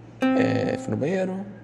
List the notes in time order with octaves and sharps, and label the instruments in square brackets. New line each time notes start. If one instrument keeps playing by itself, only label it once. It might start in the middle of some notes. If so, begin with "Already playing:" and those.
[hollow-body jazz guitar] C4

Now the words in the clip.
é, fui no banheiro